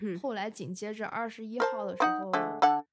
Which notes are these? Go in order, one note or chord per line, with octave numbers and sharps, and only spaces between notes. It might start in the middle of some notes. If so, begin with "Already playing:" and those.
A#4 C5 A5
C4 D#4 F#5
D3 G#3 A3
D3 A4 F#5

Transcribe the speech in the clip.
后来紧接着二十一号的时候，